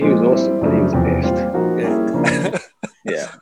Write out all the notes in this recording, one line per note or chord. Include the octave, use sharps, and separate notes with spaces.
A#2 F3 G#3
G3 C4 E4
F#2 C#3 F3 A3 D4
E2 C3 F3
A#2 G3 C4 F4
A#2 F3 A#3 D#4 F#4
G3 A#3 C#4 E4 G#4
C#3 F3 A#3 D4